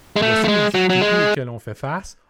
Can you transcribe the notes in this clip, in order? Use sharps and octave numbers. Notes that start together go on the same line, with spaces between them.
G#3
A3
A3
G#3
F#3
F#3
G#3